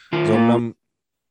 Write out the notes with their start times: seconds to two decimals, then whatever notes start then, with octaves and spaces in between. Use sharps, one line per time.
0.13 D#3 F4
0.33 A#3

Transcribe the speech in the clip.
זה אמנם